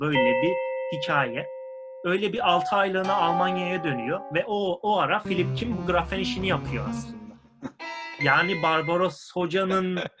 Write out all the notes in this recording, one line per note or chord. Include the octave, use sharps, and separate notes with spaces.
C5 A#5 B6 C7 E7 G7
F#5
C#4 G4
G3
C3
E1
F3
C#2
B3
G#1
C#3
C#2
A#3
E4 A#5
B4 C7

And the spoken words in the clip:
Böyle bir hikaye. Öyle bir 6 aylığına Almanya'ya dönüyor ve o o ara Philip Kim bu grafen işini yapıyor aslında. Yani Barbaros Hoca'nın